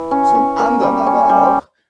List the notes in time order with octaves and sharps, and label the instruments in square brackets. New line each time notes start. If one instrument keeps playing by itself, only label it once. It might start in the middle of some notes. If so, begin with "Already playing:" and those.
Already playing: [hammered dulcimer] E3
C#4
C#4
A#3
G3
C#4
G3